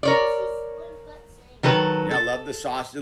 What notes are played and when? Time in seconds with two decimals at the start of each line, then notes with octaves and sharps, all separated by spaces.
0.03 A#4 C#5 D5
1.63 D#3 F#3 A4 B4
2.11 A4